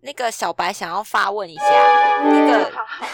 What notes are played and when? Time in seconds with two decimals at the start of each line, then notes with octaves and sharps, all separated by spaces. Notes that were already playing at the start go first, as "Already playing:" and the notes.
1.63 G#4 B4 D5 G#5
2.21 D4 G4 A4 D#5